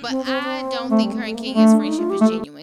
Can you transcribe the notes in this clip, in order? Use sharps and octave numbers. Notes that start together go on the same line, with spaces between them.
C4
C4
C4
A3 C4
G3
A3
A3
A#3
C4
A3 D4
D4
D#4
F4
G4
A3 A4